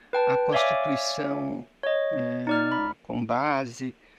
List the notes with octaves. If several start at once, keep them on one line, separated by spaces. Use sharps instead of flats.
B4 G5 A5
C#5 D5 E5 F5 G#5 D6
C#5 D#5
D#4 D5 F6
B5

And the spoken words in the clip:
a constituição é, com base